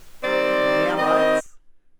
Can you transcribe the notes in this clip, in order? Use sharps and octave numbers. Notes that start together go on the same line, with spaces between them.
D#3 G3 C4 D5
D#3 G3 C4 D#5